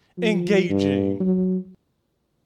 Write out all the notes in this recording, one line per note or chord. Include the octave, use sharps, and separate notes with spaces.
F3
G2
F#3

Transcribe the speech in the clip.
engaging